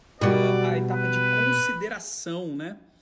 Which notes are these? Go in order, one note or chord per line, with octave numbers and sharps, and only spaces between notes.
B2 F#3 G3 F#4 D5
B4